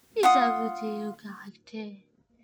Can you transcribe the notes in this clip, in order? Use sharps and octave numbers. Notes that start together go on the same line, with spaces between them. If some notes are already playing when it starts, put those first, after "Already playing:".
F4 F#5 D#6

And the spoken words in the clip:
ils ajoutaient au caractère